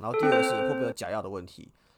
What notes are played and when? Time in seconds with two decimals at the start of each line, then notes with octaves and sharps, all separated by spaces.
0.14 A4
0.23 C4
0.32 C5